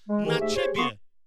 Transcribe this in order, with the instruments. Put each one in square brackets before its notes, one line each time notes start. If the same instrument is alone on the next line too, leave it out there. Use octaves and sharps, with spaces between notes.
[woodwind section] G#3
[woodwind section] D#3 E3 [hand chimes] G4 G#4
[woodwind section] G#2 A3 E5
C5 C#5
[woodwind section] A#3 B3 C6 [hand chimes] C#6 C#7